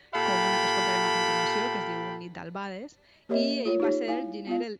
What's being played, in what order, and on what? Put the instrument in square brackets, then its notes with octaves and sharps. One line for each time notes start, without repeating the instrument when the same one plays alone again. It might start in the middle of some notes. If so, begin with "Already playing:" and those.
[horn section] A#2 G4 A4 F5 G5 B5
[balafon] A#3 G4 A#4 C#5 D#5 E5
F4 C#5
D#4 G4 C#5
E4 F5 G#5
B3 F4 F5